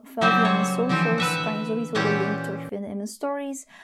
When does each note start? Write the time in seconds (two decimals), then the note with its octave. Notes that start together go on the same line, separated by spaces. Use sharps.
0.21 C#3 F#3 G3 A#3 C4 C5
0.45 C#5
0.89 D3 E3 F3 C4
1.18 B4 E5 F#5
1.95 A#2 E3 C#4 G4 F#5